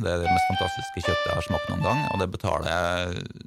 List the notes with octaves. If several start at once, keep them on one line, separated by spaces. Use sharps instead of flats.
F#5
G5
D5
D5
A5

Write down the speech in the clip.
Det er det mest fantastiske kjøttet jeg har smakt noen gang, og det betaler jeg